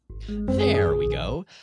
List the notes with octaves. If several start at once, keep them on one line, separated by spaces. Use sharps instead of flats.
G#1
G#3
F#2 C4
G#4
D#3
G#4
A#1
A#1